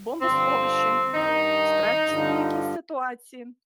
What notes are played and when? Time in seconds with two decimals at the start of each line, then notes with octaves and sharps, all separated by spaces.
0.22 G2 D3 F3 C4
1.14 G2 D#3 D#4
2.07 G2 D3 F3